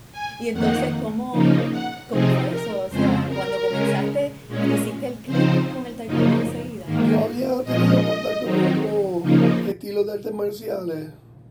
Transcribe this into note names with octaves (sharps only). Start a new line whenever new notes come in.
G#5
F2 D#3 A#3 D#4 F#5
C#3 F3 A#3 D#4
F#5
C3 F3 C4 D#4 G#4
A#4
F2 C#3 F3 G#3 C4 C5
A#4
C#3 G#3 C#4
A#2 G#3 C#4
C#3 F3 C4 D#4 C5
F#2 C#3 F3 A#3 D#4
G#2 D#3 A#3
A#2 F3 G#3 C#4 D#5
D#3 F#3 C4 D#4
C#3 F3 A#3 D#4